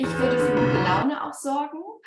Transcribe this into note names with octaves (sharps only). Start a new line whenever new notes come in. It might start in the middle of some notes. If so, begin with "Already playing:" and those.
E2
B3
D3
C2
C2